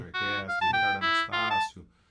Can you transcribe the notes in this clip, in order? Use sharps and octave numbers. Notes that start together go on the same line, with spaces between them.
F#4
F5
A5
G5
E4
F4
A5